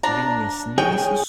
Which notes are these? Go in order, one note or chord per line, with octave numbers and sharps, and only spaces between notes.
D4 A#5
G#4 C#5 D#5 G5